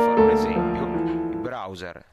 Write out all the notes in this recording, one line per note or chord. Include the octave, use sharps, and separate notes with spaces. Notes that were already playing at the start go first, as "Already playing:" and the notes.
Already playing: A#3 A#4 D5
D2 A4
F3
E3